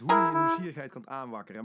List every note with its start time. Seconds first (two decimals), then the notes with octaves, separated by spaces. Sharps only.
0.09 E4 G#4 A#4
0.33 E4